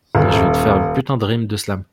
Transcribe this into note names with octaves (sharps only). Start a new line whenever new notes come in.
D#1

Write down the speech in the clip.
Putain, je viens de faire une putain de rime de slam.